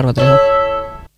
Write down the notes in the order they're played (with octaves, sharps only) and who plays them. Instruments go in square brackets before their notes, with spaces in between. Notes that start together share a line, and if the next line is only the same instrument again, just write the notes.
[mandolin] E4 A4 E5 [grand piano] C#5